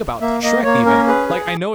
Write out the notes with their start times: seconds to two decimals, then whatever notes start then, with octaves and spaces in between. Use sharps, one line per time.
0.21 A#3 E5
0.43 A#3 D#5
0.64 A#3 C#5
0.85 C#4 A#4
1.07 G#4 B4
1.29 G#4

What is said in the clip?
about Shrek even. Like I know